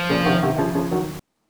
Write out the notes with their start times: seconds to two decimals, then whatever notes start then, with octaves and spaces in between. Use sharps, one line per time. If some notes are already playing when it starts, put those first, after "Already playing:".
Already playing: F3
0.09 A#2 C#3
0.26 C3 D#3
0.42 C3 D#3
0.58 C#3 F3
0.75 C#3 F3
0.91 D#3 F#3